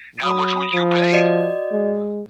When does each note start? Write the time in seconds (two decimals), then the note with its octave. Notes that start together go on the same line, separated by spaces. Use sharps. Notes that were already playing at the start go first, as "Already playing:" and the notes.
0.23 F#3 B5 D#6
0.73 F3
1.12 F#4 D5 D#5
1.72 G#3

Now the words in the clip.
how much would you pay? Uh-huh, yeah.